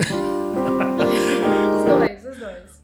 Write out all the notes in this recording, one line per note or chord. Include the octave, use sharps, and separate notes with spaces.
G3 D4 F4
G3 C4 G4
G3 A#3 D4 F4
G#3 D#4 G4 A#4
D3 F3 A#3 D4 G4